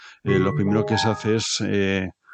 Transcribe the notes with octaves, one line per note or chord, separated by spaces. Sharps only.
C3 D#3 F#4 G4 C#6 B6
D3
G#4 D#5 G#5
G5 A5 A#5 G#6
D#6